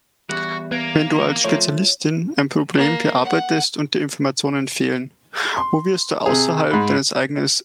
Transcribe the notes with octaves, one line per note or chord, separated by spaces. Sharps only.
E2 G3 F#4 F#6
A#3 B3 A#4 G#6 D7
F3 A3 C#5
A#3
F#5
C6
C3 G#4
G#2 B5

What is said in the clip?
wenn du als Spezialistin ein Problem bearbeitest und die Informationen fehlen? Wo wirst du außerhalb deines eigenen